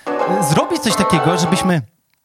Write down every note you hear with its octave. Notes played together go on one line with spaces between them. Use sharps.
F#3 B3 D4
G#4 C5 F5 G5
D4
A3 B3 C5 D#5
G4 A4 E5 F#5
G3 C#4 E4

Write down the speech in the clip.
zrobić coś takiego, żebyśmy